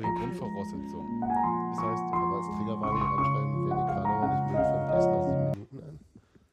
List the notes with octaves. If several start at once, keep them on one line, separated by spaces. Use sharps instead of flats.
F3 A#5
G#3
C#4
A#2
F#5
G#5
A#5
F3 C6
F3 C#6
F3 C6
G#3
C#3 C#6
C6
C#6
C#3 C#6
F3
F#5
G#3 F5
A#5
C#3 F#5
D#5
C#3 F5
D#5
F3 C#5
C#3